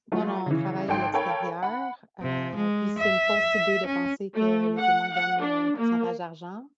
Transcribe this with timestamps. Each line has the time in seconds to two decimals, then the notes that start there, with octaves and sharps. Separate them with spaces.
0.12 F#3 A3 F4
0.46 C#3 E3
0.88 G#1 A4 G5 C6
1.14 A4 A#4 C#5 F5 G5 B5
1.63 F#5 B5
2.22 C3
2.56 G#3
2.99 E5
3.86 C#4
4.35 A3
4.78 F#5
5.13 F#5
5.42 D4
5.77 A#3